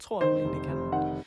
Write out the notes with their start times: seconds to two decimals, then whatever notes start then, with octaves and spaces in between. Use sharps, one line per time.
0.21 D#3 C5
0.45 F1
0.68 F1
0.92 D#3 F#5